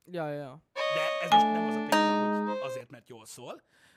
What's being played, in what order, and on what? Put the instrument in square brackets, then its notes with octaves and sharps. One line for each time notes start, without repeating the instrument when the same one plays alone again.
[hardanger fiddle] C#5 D#5
[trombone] A3 [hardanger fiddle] D4 [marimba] G#5
[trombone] G#3 [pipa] D#4
[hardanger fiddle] C5